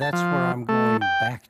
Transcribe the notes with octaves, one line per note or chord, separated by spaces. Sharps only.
A5
F3
A3
G5